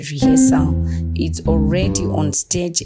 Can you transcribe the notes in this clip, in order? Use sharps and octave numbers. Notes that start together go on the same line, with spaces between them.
C4
E2
C#2
G2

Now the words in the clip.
rehearsal. It's already on stage.